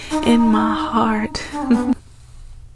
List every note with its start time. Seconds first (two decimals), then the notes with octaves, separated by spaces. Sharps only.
0.10 D#4
0.22 D#4
1.51 D4
1.62 C4
1.72 B3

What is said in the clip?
in my heart.